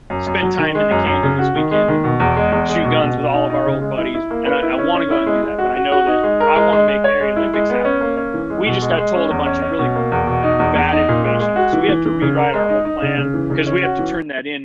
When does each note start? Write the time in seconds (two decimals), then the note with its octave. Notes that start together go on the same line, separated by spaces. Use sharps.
0.10 F#2
0.27 F#2
0.42 F#3
0.58 D#3
0.75 G#3
0.91 F#2
1.06 F#2
1.23 C#3
1.39 F#4
1.55 D#3
1.71 G#3
1.88 D#3
2.04 B2
2.20 E2
2.37 G#3
2.52 E2
2.69 G#3
2.84 B2
3.01 B2
3.17 B2
3.33 D#4
3.50 D#4
3.66 C#3
3.81 G#3
3.98 E4
4.14 E4
4.30 A#3
4.45 B4
4.63 E4
4.78 C#4
4.95 C#4
5.11 E4
5.26 G#3
5.42 G#3
5.58 F#4
5.76 F#4
5.92 F#4
6.07 D#4
6.23 G#3
6.40 A#4
6.56 G#3
6.73 G#3
6.88 G#3
7.04 C#5
7.20 G#3
7.36 E4
7.53 G#3
7.70 B3
7.85 C#4
8.01 A#3
8.17 C#4
8.34 E3
8.50 G#3
8.66 B2
8.82 G#3
8.98 G#3
9.14 C#4
9.30 E2
9.46 C#4
9.62 C#4
9.79 B2
9.96 A#3
10.12 E2
10.27 B2
10.43 D#4
10.59 E2
10.75 E2
10.92 D#4
11.09 A#2
11.24 G#3
11.40 G#3
11.56 F#4
11.72 E3
11.88 E3
12.05 E3
12.22 C#3
12.37 A#4
12.53 G#3
12.69 D#4
12.85 D#4
13.02 C#3
13.17 C#3
13.34 E3
13.50 C#3
13.67 C#4
13.83 F#4
13.99 E3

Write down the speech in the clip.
spend time in the canyon this weekend and shoot guns with all of our old buddies. And I, I want to go out and do that. But I know that I want to make Aerial Olympics happen. We just got told a bunch of really bad information. So we have to rewrite our whole plan because we have to turn that in